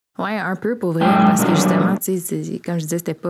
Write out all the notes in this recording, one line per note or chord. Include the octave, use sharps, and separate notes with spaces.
F#2 A2 G#3 G#4 G5
A#2 D3 E3 F#3 G3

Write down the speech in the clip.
Ouais, un peu pour vrai, parce que justement, tu sais, comme je disais, c'était pas